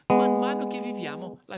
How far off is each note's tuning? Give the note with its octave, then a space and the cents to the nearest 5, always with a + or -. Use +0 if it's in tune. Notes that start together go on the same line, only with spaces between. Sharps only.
G#3 -20 B3 +0